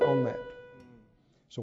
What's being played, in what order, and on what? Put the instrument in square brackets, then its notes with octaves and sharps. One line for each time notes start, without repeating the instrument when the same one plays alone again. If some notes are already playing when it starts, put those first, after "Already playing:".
[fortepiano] B4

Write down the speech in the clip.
on that. So